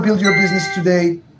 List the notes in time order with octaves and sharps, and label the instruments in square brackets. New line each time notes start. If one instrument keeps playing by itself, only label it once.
[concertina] G4 [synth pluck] B6 [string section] C7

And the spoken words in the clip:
build your business today